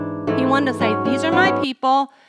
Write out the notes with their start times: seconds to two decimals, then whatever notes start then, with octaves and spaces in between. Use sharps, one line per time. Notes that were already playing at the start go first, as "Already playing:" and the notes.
Already playing: G#2 E3 D4
0.27 G#2 E3 A3
0.80 G#2 F#3 C#4
1.05 C#4
1.32 G#2 F#3 B3
1.45 C#4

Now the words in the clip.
He wanted to say, These are my people.